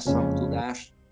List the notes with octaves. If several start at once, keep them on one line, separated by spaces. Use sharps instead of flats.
F#1 F2 C#3 G#3 C#4